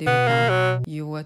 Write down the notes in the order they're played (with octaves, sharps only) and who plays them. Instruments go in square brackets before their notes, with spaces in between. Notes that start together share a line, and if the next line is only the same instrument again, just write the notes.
[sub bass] B2 [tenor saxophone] B3
[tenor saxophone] A#3
F#3